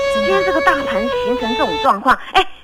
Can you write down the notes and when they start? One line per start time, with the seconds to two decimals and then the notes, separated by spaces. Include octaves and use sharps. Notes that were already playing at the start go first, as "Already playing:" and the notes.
Already playing: C#5
0.82 C#5
1.12 B4
1.42 A4